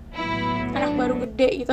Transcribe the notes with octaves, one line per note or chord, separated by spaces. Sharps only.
A2 F#3 B3 E4
D4